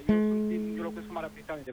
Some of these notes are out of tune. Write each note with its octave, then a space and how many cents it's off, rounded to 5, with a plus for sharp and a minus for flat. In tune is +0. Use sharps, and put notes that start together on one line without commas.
G#3 +45